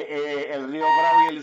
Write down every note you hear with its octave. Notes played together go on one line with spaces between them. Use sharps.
A#5